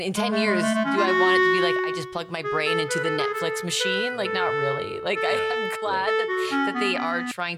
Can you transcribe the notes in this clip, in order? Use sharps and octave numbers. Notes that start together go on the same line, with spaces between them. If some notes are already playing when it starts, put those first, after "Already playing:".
G#3
A3
G#3
A3
A3
C#4
F4
F#4
G#4
A4
B4
A4
G#4
A4
B4
A4
A4
A4
F#4
C#4
B3
B3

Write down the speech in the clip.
in 10 years, do I want it to be like I just plug my brain into the Netflix machine? Like not really. Like Yeah. I, I'm glad that that they are trying